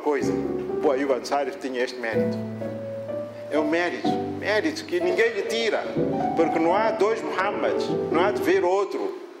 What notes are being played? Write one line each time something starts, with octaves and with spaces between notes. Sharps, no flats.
C#2 C#3 F#3 G4
F#4
G4
A2 F#3 A3 B4
C#5
D5
E5
G2 D3 G3 B3 F#5
E5
D5
C#5
D2 C#3 E3 G3 B4
G5
F#5
G5
F#5
E5
D5
E5
C#5
A4
G4
A4
G2 E3 G3 B3 G4
F#4
G4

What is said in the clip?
coisa. Abu Ayyub Ansari tinha este mérito. É um mérito. Mérito que ninguém lhe tira. Porque não há dois Muhammads. Não há de ver outro.